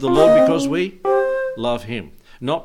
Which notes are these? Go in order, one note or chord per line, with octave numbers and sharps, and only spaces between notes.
F4
G4 D#5
A#3
C4
C#4
G4 C5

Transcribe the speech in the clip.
the Lord because we love Him, not